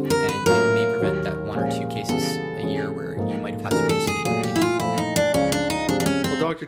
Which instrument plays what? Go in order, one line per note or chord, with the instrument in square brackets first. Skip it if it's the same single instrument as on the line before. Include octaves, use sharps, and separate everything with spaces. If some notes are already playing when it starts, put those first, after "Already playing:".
Already playing: [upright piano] D3 G3 C4
[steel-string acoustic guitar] A#4
B4
[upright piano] A2 F#3 A#3 C#4 F4 [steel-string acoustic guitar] A#4
[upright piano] D#2 D#3 F#3
A#2 F3 G#3 C#4
[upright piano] C#3 E3 G3 B3 [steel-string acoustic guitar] A4
[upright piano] C3 E3 G#3 C#4
G#2 F3 A#3 D#4
[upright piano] C3 E3 A3 D4 F#4 [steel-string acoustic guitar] A#4
[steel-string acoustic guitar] A4
G#4
[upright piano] A#2 F#3 A3 [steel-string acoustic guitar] G#4
[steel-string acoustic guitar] G4
E4
F4
[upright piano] A#2 F3 A3 [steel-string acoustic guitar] E4
[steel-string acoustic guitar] D#4
D4
[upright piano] C#2 C#3 F3 [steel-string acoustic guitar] C#4
[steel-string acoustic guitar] D4
D#4
[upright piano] C3 F3 G#3 [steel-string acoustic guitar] D4
[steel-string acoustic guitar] D4
C#4
C4